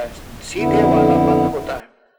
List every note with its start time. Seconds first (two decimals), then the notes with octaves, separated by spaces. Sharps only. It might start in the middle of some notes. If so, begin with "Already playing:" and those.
0.56 F2 D3 B3 E4